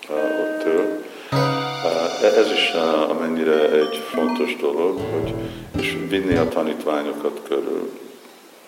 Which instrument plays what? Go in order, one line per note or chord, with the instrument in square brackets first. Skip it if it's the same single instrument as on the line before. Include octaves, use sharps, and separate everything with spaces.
[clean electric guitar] D#4
[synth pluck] C#3 [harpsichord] D#4 B4 [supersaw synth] F5 F#5 D6
[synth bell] F5
D6
B3
A#5
[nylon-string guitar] E2 A2 A3
[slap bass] E1
[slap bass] E2 E3 D4 [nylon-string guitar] C4 G4
[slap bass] E1 G2 A#2 [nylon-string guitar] B3 D5